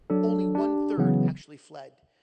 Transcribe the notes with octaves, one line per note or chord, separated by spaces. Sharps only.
F#3 D4 A4
D4 G4
C#3 E3 F#3 B3